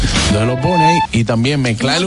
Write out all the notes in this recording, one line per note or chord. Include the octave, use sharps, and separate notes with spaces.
E4
A5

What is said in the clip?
Entonces lo pone ahí y también No mezclarlo.